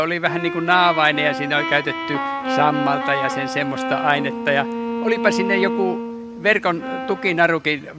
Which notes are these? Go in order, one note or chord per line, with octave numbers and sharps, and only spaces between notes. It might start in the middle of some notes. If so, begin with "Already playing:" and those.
F4
E4
C4
E4
E4
C#4
C4
C4
C#4
C4
C4
A#3
C4